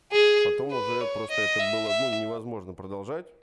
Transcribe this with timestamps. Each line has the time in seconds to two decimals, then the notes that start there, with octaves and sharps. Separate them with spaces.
0.12 G#4
0.71 B4
1.00 C#5
1.30 D#5
1.59 E5
1.88 E5